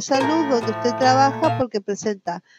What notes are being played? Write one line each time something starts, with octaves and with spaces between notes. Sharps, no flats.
C5
A2 F3 A3 A#4
A2 F3 A3
A#2 A3
A#2 A3 F5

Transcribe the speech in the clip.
salud donde usted trabaja porque presenta